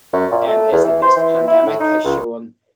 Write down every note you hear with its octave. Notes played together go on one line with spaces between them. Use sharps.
F#2
A#2
A3
E2
E3
C5
E3
E4
A2
D#4
C#2